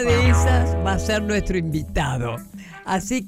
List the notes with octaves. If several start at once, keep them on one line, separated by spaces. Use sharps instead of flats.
F#2
E2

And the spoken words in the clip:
epa. de esas va a ser nuestro invitado. Así